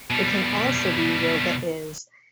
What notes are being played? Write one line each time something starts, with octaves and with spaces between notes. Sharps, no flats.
B2 G3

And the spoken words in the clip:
It can also be yoga is